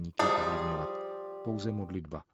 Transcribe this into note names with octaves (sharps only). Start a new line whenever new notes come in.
F3 G3 G#4